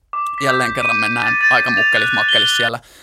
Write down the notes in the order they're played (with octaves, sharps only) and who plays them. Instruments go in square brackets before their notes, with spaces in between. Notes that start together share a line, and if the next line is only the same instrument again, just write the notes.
[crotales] D6
B6
G6
D#7
A6
A6
F7
F#6
G7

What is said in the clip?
jälleen kerran mennään aika mukkelis siellä